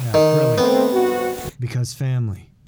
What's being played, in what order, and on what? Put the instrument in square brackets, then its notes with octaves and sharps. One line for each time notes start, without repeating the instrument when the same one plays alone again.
[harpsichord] D#3
[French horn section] A3 C4 [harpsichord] B3
[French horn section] G2 F#4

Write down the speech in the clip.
Yeah, really. Because family.